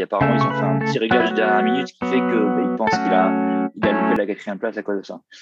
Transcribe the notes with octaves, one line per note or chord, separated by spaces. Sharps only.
C#3 A3
C#6
B4 B5
A3 A4
F#3 B3 F#4
E4
F#4
F#3 B3
A4
F#3 A3 C#4 F#4
F#3 A3 C#4 E4